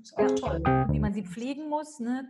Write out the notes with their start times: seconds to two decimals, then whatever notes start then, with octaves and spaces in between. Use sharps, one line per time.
0.19 C4 G#4
0.47 D2
0.65 C2 C3 G5 D#6
0.89 D2